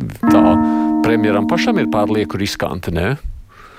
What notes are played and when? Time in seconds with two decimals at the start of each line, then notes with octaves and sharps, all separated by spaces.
0.23 A#3 D#4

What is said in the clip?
tā premjeram pašam ir pārlieku riskanti, ne?